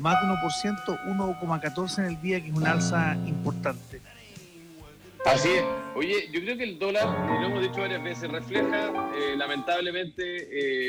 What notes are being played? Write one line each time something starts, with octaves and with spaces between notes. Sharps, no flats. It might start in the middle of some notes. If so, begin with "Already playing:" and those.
F#5 D#6
A#1 F2 F#5 G5 B5
C5
D3 B4
A3 A#3 C#4
F#1 G#2 D4 G#4 A4 C#5
B2 A#3 A5 B5 A#6
G5 C#7
G3 C#4 E4 A4 B4
G5 D6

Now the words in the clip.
más de 1%, 1,14 en el día, que es un alza importante. Así es. Oye, yo creo que el dólar, y lo hemos dicho varias veces, refleja eh, lamentablemente